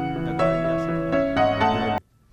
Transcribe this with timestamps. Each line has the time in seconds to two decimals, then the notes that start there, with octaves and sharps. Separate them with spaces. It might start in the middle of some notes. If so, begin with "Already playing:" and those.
Already playing: C#3 E3 F#5
0.16 E3
0.39 E3 C#5 E5
0.64 E4
0.89 E3
1.12 C#4 C#5 E5
1.36 G#2 D#5 F#5
1.61 A3 F#5 A5